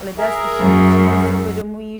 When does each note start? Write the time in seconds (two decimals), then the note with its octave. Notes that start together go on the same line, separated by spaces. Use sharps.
0.18 G#4 A#4 E5
0.60 F#2